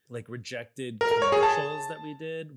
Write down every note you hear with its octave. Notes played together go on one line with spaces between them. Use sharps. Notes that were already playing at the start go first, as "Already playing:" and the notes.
A#4
A#4
C#5
G#4
A5